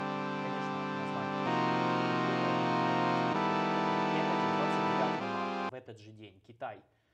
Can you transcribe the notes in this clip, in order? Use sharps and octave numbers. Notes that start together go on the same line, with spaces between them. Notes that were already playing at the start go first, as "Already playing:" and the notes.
Already playing: D3 G3 C4
C3 F3 A#3 D#4 F#4
D#3 G3 B3 E4 A4
G3 C4 F4 G#4